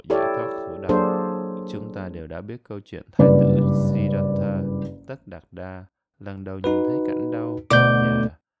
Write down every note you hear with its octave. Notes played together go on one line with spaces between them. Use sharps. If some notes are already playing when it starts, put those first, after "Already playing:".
E4 G4 A4 C#5 D5
F#3 A#3 D4 G#4 A4 C5
F#1 G2 B4 D5
D#4 F#4 B4
D2 B2 D5 D6 G6